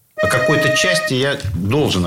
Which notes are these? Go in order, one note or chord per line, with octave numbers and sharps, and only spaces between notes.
D#5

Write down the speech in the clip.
о какой-то части я должен